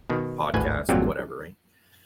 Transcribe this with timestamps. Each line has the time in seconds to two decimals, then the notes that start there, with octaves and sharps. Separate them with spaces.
0.10 B2 D#3
0.54 G#1 D2 A2 B4 G#5
0.89 G#1 F2 A#2 F#3 G3 C4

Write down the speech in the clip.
podcast, whatever, right?